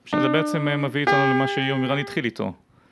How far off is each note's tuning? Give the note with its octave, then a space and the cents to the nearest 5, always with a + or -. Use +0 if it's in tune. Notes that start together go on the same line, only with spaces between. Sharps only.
D4 +35
G4 +35